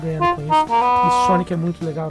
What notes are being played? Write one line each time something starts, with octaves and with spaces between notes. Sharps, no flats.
F4
D#4
A#3
B3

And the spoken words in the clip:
ganhando com isso. E Sonic é muito legal